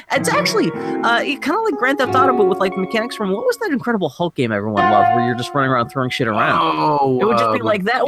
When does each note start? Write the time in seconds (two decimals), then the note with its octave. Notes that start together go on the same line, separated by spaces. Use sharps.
0.16 D#3 F3 E4
0.33 F#3 A#4 B4 D5 C#6
0.48 A#4
0.74 A3 C4 E4 F#4
1.72 G#4
2.05 C#4 F4 F#4
2.72 C#6
4.77 F4 F5 F#5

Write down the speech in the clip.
It's actually uh, it kind of like Grand Theft Auto, but with like the mechanics from what was that Incredible Hulk game everyone loved, where you're just running around throwing shit around. Oh, It would just be um, like that.